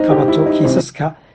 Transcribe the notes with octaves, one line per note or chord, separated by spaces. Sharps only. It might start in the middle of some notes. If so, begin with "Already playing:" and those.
Already playing: C4 D#4
G4
E4
D#4
C3 E3 C4